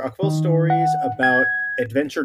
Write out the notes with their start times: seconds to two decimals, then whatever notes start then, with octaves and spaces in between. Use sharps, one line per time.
0.23 D#3
0.70 F#5
1.23 G#6